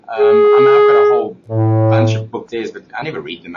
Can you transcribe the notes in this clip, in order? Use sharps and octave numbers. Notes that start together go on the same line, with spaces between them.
G#4
A2